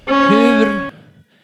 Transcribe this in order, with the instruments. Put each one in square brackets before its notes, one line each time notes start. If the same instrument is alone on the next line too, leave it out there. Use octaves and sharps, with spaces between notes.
[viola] C#4